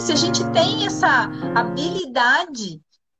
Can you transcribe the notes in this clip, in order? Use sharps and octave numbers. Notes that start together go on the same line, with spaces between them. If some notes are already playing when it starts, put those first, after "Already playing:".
Already playing: A#2
A#2 C#3
C3 D#3
C#3 F3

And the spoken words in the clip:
Se a gente tem essa habilidade